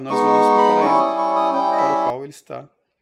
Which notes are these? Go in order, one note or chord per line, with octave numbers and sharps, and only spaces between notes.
G#3 B3 D#4 C#6
C#6
B5
G3 C#4 E4 C#6
D#6
C#6
D#6
G3 C#4 E4 G5
D#5
E5